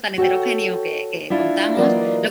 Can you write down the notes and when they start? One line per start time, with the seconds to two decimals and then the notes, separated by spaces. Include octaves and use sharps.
0.18 F#4 A4 C#5 G5
1.30 D4 E4 F4
1.77 E3 F#3 A#3 F4 D5 D#5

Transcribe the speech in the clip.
tan heterogéneo que, que contamos, lo